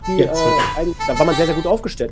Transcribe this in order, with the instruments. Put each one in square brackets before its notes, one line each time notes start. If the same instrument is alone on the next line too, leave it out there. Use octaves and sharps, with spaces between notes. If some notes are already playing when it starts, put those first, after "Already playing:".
[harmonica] A4
B4
A4
A4
G4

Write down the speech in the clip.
die, äh, ein, da war man sehr, sehr gut aufgestellt,